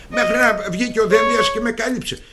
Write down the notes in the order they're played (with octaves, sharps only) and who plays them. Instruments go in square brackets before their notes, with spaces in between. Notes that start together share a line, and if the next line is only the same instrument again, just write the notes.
[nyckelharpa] D#5
C#5